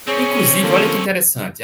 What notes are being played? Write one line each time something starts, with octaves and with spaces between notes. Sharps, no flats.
C4 C#4 G#4 C#5
D3 F3 A#3 A4